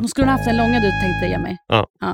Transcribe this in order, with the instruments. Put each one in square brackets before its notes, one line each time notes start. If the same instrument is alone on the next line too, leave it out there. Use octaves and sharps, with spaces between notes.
[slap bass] G#1 [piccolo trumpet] G#5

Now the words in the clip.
Hon skulle ha haft den långa du tänkte ge mig.